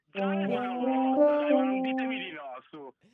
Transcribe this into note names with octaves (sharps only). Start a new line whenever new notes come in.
G3
B3
C4
D4
C4